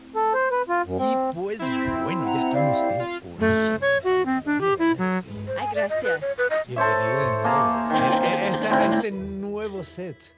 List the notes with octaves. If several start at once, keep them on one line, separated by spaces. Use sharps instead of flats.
A4
C5
B4
F4
F#2
C4
C4 E4
F#5 A#5
G4 D5 F5
F4
A3
C#5
F#4
C4
D4
G4
E4
F#3
C5
G#5
D5
D#5
B4
C#5
B4
D#5
A4 C5 C#5 E5
A#3 G#4 A5 A#5
D#3 C4
A2 D3 C4 E4